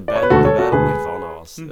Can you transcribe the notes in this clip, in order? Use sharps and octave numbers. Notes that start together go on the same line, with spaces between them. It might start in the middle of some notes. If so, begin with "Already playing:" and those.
D5
C#5
B4
E1 D2 D3 A3 F#4 A4
A4 C#5
F#4 A4
E1 D2 D3 A3 G#4 B4